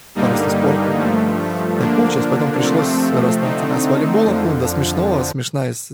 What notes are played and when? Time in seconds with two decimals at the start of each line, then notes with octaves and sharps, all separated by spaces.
0.15 G2 D3 G3 A#3 D#4
0.97 G2 F3 A3
1.79 D3 F3 A#3 D4
2.60 C3 F3 A3 C4
3.42 D3 A3 C4 D#4
4.23 F2 D3 F3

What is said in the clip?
парусный спорт, и так получилось. Поэтому пришлось расстаться. А с волейболом, ну, до смешного, смешная